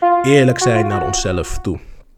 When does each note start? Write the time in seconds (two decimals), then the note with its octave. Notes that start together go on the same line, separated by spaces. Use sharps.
0.02 F4
0.61 F#4
0.76 F4
0.91 F#4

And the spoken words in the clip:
eerlijk zijn naar onszelf toe.